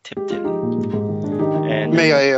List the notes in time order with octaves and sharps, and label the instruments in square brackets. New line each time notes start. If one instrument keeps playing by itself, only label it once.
[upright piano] G#3 [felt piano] G4
[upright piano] G#3 [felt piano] F4
[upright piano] F3 [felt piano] D#4 G4
[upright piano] A#2
G#2
G#2
D#3
D4
[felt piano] G#4
[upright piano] D#3 [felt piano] D#4 G4
[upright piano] D#3
D#3
A#3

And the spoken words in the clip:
Tipton. And May I?